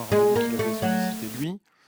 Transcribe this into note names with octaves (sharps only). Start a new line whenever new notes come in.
G#3
A#3
A3
F#3